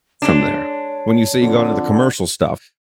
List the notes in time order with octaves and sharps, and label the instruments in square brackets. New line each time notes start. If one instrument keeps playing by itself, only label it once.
[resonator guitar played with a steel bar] G#3 D4 [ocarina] C#5
[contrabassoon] F2 [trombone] D3